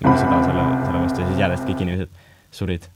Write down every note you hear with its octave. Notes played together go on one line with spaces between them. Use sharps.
C#2 C3 C4 F#5 B5